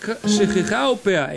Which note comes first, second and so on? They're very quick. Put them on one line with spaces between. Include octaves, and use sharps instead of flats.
G#3 A4 G#4 F4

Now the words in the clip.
шихихау пеа.